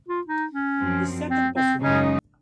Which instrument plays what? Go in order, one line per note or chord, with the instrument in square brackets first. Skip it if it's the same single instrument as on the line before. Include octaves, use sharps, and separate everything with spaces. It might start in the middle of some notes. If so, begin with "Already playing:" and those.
[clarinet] F4
D#4
C#4
[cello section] F#2 F3 C4
[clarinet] C4
C4
[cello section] F#2 C#3 G#3 D#4 [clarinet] C#4